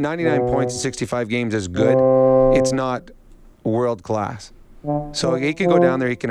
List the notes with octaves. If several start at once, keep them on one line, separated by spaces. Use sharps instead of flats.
B2
C3
D3
E3
F3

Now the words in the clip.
99 points in 65 games is good. It's not world class. So he could go down there, he can